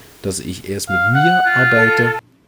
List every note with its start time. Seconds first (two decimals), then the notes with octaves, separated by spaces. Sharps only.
0.88 F5
1.14 F#5 F#6
1.45 F4
1.76 A4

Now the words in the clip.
dass ich erst mit mir arbeite